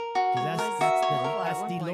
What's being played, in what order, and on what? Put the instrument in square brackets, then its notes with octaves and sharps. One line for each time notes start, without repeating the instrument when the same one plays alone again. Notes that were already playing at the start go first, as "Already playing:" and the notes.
Already playing: [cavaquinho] A#4
F#4
C#5
A#4
F#4 E5
C#5
A#4
F#4